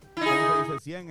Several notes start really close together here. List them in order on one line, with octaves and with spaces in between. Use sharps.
E4 D#4 G#4